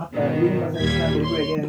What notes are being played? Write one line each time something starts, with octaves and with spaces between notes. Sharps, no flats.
G#2 B2 D#3 B3
D#2 A#2 G3 G#6 B6
C#5 C6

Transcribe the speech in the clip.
hatta yeni materyalizmden beri buraya gelen